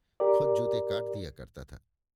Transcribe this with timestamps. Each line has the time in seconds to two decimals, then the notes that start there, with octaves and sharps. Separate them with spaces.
0.20 G4 A#4 D5